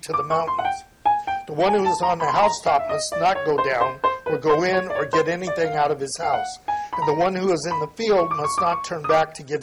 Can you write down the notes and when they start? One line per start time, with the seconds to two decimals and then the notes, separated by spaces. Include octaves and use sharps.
0.13 D6
0.31 C#6
0.47 C6
0.58 F#5
0.65 G5
1.05 G#5
1.27 G5
1.68 G#5
1.85 A5
2.03 A#5
2.20 B5
2.27 C6
2.34 B5
2.43 A#5
2.66 F5
2.79 E5
2.89 D#5
3.12 D5
3.35 C#5
3.58 C5
3.81 C5
4.04 C5
4.26 B4
4.49 C5
4.73 C#5
4.90 D5
4.95 C#5
5.13 C5
5.47 D5
5.64 F5
6.23 F5
6.33 F#5
6.68 G#5
6.93 B5
7.02 A#5
7.71 B5
8.18 C#6
8.31 D6
8.44 C#6
8.58 D6
8.72 C#6
9.04 D#6
9.09 D6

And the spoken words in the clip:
to the mountains. The one who is on the housetop must not go down or go in or get anything out of his house. And the one who is in the field must not turn back to get